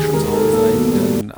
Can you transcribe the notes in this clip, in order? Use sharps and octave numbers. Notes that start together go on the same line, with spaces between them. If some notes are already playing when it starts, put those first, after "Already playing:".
Already playing: D#2 D#3 G4 G#4
G#3 A#4
D#2 A4
A#3 A4
B2
G3